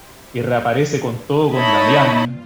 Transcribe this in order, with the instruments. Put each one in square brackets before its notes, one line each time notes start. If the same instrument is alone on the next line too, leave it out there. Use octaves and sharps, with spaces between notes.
[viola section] D#4 E4 C#5 D#5 A5 B5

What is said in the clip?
y, reaparece con todo con Damián.